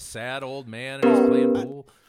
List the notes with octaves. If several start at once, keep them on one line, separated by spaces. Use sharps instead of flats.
B3 C#4 G4 A#4 B4